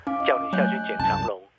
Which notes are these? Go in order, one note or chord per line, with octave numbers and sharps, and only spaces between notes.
C#4 F5 D6
D#5
F#3 A3 G#5 F#6 G6
C2 F#2 C#3 A5